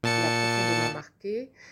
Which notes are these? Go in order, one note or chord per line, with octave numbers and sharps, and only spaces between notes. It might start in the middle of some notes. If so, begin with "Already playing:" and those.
A#2 A5 C#7